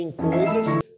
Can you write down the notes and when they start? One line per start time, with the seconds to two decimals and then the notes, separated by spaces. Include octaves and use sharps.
0.18 F2 E3 C#4
0.32 D#5 E5 C7
0.46 A3 B5 E6 E7
0.66 D3 E3 E4 C#6 A#6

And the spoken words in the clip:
em coisas,